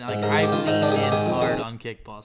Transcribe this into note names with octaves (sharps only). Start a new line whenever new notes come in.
G#2
G#2 A#4
G#4
D#3 G4
D#3 F4
G#2 D#4
D#3 D4
G4
G#2 G#4
G4
D#3 G#4
F2
D#3 G#4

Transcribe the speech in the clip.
Like I've leaned in hard on kickball.